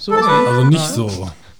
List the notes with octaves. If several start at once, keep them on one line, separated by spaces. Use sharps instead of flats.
A4
A5
D6
B4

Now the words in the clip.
Sowas Nee. wie? Also nicht so.